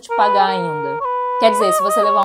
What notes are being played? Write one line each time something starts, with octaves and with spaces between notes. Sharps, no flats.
A#4
B4
G#4
A#4
C#5
B4
D#5
C#5
D#5
C#5